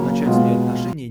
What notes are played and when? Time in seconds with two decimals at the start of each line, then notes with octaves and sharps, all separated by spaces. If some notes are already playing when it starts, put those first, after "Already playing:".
Already playing: C#3 F#3 A#3
0.25 B2 G#3 B3 F4